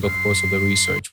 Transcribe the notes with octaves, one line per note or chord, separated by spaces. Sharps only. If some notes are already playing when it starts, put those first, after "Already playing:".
F#2 C6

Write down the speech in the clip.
the course of the research,